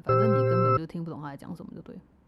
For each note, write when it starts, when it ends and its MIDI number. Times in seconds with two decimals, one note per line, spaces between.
0.09 0.76 46
0.09 0.76 67
0.09 0.76 72
0.09 0.76 88